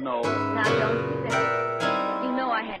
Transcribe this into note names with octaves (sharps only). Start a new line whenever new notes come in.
G#2 C#4 B4 E5
F#2 A#2 C#3 B3 C#4 F#4
A#4 D5 E5 F#5 G5
G3 C4 D#4 E4 F5 G#5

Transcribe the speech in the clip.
know? Now, don't be bitter. You know I had